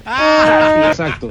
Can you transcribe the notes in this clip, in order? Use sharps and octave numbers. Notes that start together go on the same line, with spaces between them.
D#4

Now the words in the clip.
Ah, Así es. Exacto.